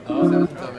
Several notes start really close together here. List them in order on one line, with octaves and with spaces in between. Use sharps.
D#4 C#4 F4 F3